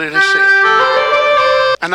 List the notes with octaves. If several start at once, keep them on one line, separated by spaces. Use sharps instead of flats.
G4
A4
C5
D5
D5
C5